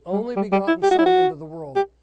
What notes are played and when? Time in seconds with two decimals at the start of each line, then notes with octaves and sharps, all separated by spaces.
0.12 G3
0.36 G3
0.52 G3
0.67 E4
0.83 G4
0.91 F#4
0.98 E4
1.06 F#4
1.76 G4